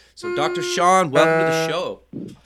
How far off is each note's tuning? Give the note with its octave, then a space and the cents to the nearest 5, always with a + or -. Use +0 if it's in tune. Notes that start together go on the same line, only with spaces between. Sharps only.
F4 +25
E3 -30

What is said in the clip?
So, Dr. Sean, welcome to the show.